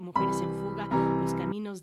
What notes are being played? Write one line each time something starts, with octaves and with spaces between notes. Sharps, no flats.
C2 C3 E3 B5
C2 C3 E3 A#5